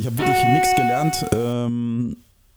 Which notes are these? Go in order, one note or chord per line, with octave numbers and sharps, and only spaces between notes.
F#4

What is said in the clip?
Ich habe wirklich nichts gelernt. Ähm,